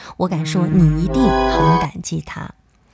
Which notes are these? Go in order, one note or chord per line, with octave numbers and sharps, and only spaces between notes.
D#3
G#1
C3 B4 B5 G#6
E2 C#6 G6 G#6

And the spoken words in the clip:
我敢说你一定很感激它。”